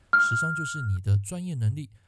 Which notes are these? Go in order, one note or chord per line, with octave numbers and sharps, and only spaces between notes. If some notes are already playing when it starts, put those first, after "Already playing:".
F6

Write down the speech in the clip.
食伤就是你的专业能力